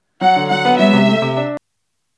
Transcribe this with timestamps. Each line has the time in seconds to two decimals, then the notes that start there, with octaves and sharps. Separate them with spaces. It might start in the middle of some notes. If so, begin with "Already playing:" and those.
0.21 F#3 F#5
0.36 D3
0.50 F#3 F#5
0.65 B3
0.79 F#3 E5
0.93 C3
1.08 A3
1.22 C3
1.37 D4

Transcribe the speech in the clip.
Mm.